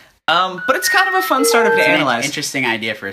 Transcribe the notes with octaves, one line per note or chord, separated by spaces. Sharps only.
F#6
A#6
E6
A#4
A5
G6
D#5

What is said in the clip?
Um, but it's kind of a fun startup to an analyze interesting idea for a